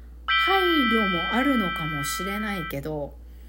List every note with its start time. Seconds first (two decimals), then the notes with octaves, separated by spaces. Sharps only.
0.28 E6 G6 B6 D7 G7